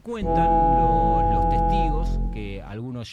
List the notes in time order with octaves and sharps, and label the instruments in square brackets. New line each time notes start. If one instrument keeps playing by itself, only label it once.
[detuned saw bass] F1 [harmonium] E3